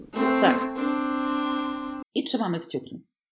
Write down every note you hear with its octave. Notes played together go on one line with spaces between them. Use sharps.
A3 C4
C4 D4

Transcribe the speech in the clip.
No, tak. I trzymamy kciuki.